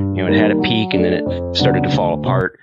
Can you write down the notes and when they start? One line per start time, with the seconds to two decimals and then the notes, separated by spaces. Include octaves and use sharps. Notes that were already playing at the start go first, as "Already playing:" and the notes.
Already playing: G2
0.27 D#3 G3 A#3
0.59 F#3
0.92 A3 D4
1.26 F2
1.59 C#3 F#3 B3 D4
1.92 D2
2.26 C3